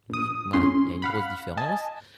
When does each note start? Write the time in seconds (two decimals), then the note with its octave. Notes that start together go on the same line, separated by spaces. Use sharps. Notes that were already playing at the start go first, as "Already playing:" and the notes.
0.09 A#1 D#6
0.53 G#1 F2 C#4 C6
1.02 F5 F#5 B5
1.57 D#5 G#5 A5